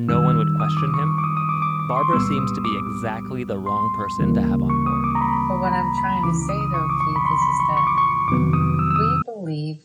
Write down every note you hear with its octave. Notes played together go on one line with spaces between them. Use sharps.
F#2 D#3 G3 E6
D#6
D6
C#6
D6
D#6
D#6
D6
D6
D6
C#6
C6
C2 A#2 G3 B3 E6
D#6
D6
C6
D2 C#3 E3 G3 A#3
C#6
D#6
D6
A#5
B5
B5
A#5
B5
C#2 C#3 E3 D6
D#6
D#6
C#6
D6
C#6
B5
C6
B5
C#6
C#6
D6
C#6
F2 C3 D#3 F#3 B3 D6
D#6
E6
E6
D#6